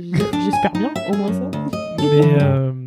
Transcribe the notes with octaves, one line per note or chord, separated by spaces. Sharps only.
G#4
D4
G#5
D#4
E5
G#4
F#2
D2
D#5
A4
E3
G2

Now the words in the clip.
j'espère bien, au moins ça. Mais,